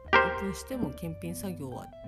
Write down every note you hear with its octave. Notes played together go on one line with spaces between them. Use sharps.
G4 A#4 C5